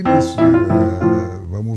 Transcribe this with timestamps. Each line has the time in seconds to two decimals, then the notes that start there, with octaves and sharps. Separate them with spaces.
0.05 F2 E3 C4
0.38 E3 E4
0.41 F2
0.54 F4
0.70 A2 F3 E4
1.01 A2 F3 F4